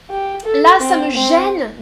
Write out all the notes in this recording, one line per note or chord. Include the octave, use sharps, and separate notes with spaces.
G4
A4
C4
C4